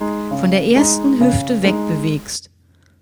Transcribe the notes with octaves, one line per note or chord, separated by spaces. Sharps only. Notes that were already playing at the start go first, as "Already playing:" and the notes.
Already playing: G#3 D#4
C#3
G#3 D#4
C#3
G#3 D#4